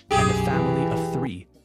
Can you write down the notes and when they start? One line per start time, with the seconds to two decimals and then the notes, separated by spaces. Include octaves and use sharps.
0.11 B1 F#2 G4 G#4
0.51 E3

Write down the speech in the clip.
and a family of three,